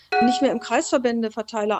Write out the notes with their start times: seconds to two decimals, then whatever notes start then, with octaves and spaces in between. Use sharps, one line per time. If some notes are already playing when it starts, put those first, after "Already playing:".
0.12 G#4 F#5 F#6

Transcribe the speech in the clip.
nicht mehr im Kreisverbändeverteiler